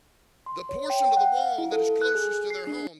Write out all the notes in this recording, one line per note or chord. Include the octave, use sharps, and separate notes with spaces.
C6
C#5
G5
F#5
F5
E4
A4
F#6
G#4
C7
D4